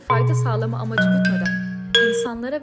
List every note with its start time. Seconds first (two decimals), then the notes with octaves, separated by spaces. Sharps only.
0.10 B2
0.98 F#3
1.25 G6
1.46 G#6
1.95 A#4